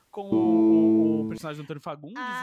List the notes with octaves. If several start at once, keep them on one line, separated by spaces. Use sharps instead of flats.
A2